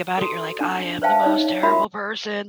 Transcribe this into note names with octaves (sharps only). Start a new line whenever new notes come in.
F#4 A4
D4
B4 C5 E5 F5 G5 A5
D#4 C#5 D#5
F4 F#4 A#4 E5 B5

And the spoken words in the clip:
about it, you're like, I am the most terrible person.